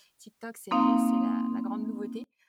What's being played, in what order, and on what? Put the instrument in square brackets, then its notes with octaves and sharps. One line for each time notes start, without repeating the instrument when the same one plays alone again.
[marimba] A#3 C4 D#4 F5